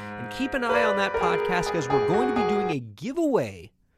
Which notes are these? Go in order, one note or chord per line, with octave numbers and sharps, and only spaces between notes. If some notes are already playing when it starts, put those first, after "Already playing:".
Already playing: G#2
B4
D5
A#4
G#4
G#4
G#4
F#4
G#4